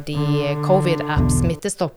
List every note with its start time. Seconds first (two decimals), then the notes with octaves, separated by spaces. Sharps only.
0.11 D3
1.17 B1 E2 B2